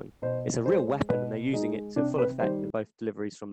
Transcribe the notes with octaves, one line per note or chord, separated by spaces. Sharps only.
B2 C5
G#3 C5
B2 B4
G#3 D#4
C3 D4
B4
D#3 G3 C5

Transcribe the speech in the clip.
And it's a real weapon, and they're using it to full effect with both deliveries from